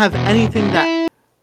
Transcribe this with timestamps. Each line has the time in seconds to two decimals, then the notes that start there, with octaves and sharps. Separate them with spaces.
0.13 E2 B2
0.55 G#2 C#3
0.74 E4